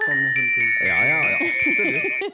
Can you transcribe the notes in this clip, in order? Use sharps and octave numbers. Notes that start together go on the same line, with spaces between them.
A6
A#6
D7
C#7
C7
C#7
C7
D#7
D7
D#7